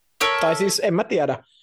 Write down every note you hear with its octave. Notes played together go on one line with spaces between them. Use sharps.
A4 A#4 C#5 E5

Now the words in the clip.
Tai siis en mä tiedä,